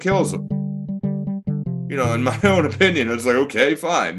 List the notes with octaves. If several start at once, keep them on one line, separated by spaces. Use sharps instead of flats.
D3 G3
D3 G3
G3
D3 G3
G3
D3 G3
C3 F3
A2 D3
G2 C3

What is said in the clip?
kills him. you know, in my own opinion, it's like, okay, fine.